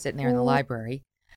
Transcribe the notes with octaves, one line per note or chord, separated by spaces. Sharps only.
B3